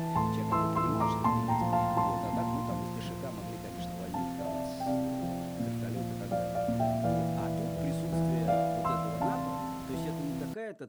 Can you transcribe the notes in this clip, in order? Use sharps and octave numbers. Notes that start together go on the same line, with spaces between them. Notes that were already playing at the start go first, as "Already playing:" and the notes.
Already playing: E3 A5
A2 A5 C6
E3 C6 E6
C6 E6
A2
A#5 D6
A#2 A5 C6
G5 A#5
F3
F5 A5
F3 A5 C6
A#2
F3
F3
F3
F3
C3 F5 A5
D5
E5
C3 D5
G5
C3 D5 F5
F3
A#2
F3
F3 D5 F5
D5 F5
A#2
E5 G5
E3 D5 F5
E3
E3
E3
E3 D5 F5
E3 C6 E6
C3 F5 A5
C3
E3
C3